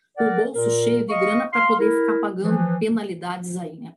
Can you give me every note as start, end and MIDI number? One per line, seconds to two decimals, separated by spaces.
0.18 0.43 70
0.18 0.43 74
0.18 0.43 78
0.55 1.02 46
0.55 1.02 70
1.10 1.44 75
1.10 1.44 77
1.10 1.44 85
1.53 1.78 77
1.53 1.78 84
1.79 2.28 64
1.79 2.28 70
2.43 2.77 52
2.43 2.77 53